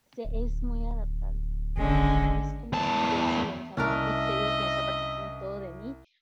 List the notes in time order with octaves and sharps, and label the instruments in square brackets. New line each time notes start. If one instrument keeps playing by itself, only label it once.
[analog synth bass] D1
[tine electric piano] G#1 [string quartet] D3 G#3 C#4
[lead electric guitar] E2 A5
[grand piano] C2 [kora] C#4 D4 A#4 [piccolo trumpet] D#5 [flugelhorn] E5